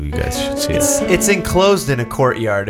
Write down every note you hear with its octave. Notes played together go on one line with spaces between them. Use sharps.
B3
C#4
D4
D4
C#4
A3